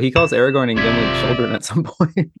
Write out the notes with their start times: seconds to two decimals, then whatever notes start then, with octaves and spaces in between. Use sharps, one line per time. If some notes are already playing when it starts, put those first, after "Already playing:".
0.16 E7
0.76 G#1 C3 F3 D5 E5 G#6 B6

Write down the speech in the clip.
He calls Aragorn and Gimli children at some point.